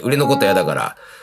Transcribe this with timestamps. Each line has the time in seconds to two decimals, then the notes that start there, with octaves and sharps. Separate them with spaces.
0.03 G#3
0.09 C4
0.14 D4
0.20 C#4